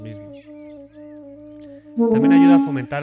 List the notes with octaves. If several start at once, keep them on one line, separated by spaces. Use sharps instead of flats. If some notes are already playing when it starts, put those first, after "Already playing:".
A#3
A3
C#4